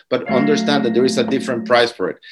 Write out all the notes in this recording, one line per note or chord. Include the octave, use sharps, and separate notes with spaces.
F#3 A3 C#5 F5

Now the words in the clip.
But understand that there is a different price for it.